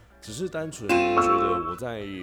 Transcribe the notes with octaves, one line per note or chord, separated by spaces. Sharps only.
A3 C4 F4 D#7 E7
C#6 E6